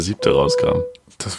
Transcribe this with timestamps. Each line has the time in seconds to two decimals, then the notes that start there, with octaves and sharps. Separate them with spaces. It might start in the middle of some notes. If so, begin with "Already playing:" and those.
0.20 B4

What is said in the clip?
siebte rauskam. Das